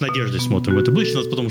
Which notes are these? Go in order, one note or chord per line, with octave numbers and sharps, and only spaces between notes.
B2
B3
F#4
A4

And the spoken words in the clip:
надеждой смотрим в это будущее. Нас потом у